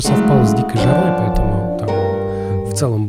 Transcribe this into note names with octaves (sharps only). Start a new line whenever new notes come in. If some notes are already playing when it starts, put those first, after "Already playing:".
C#3 E3 F#3 G#3 A3
F#2 F3 D4
G2 A#4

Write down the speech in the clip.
совпало с дикой жарой, поэтому там в целом